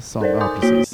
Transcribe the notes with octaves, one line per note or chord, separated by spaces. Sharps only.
D#4 A4 A#4 C5 D5
G#5 C6 D6 D#6 G6
A#3 F#4 C#5 B6 D7 G7